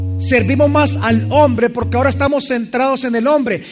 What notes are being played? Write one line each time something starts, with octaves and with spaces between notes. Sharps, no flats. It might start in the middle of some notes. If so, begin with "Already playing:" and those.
Already playing: F#2
G2
G#2
G2
F#2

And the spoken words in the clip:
servimos más al hombre porque ahora estamos centrados en el hombre.